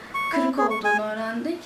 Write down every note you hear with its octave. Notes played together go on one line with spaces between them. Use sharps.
C#6
E4
G#4
C#6
G#5